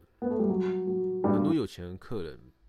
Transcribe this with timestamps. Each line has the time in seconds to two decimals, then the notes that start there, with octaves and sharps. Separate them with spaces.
0.22 B3
0.30 A3
0.39 G3
0.49 F#3
0.87 F#3
1.24 G2 G3